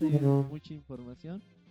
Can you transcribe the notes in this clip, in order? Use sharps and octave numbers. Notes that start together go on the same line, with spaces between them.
D#4
D3
C#3